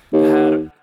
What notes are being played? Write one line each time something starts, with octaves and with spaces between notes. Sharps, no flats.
D#2